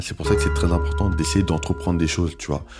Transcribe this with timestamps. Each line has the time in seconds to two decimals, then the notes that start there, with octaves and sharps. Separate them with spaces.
0.24 D2 G#4 B5 F6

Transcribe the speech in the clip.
C'est pour ça que c'est très important d'essayer d'entreprendre des choses, tu vois.